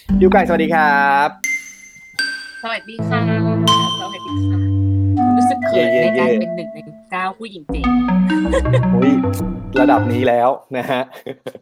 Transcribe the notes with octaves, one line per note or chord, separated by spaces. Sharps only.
G3 B3
C7
G6
A2 E3
C6
G2
B3
E5
A3
A1
B3
F#3
D#4
C2
B2
F#3
C4
G2
D1
D4
G#2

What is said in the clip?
พี่ไก่สวัสดีครับสวัสดีค่ะสวัสดีค่ะรู้สึกเขินในการเป็นหนึ่งในเก้าผู้หญิงเจ๋งโอ้ยระดับนี้แล้วนะฮะ